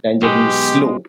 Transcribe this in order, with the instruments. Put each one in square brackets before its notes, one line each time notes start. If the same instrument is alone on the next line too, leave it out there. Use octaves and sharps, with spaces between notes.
[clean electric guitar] B1 B2 G#3 [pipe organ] G4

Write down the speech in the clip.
dan jadi slow.